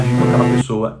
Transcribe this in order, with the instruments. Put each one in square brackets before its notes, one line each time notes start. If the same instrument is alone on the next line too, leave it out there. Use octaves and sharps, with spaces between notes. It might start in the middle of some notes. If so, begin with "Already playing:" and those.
Already playing: [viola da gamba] B2
[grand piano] D3 F3 A3